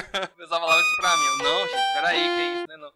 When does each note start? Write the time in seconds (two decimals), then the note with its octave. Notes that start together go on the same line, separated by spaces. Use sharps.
0.68 D#6
1.02 D6
1.41 B4
1.74 G5
2.11 F4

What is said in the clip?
o pessoal falava isso pra mim, eu, não gente, peraí, que é isso, né, não.